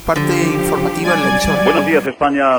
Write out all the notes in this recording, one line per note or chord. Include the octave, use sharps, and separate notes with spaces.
D3 F3 G4
F#3 G3 D5 G#5 G#6